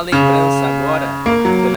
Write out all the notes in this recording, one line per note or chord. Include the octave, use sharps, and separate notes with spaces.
C#3
A#3
F#3